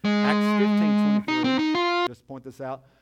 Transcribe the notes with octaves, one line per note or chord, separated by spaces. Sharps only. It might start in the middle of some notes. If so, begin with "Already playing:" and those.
G#3
D#4
C4
D#4
F4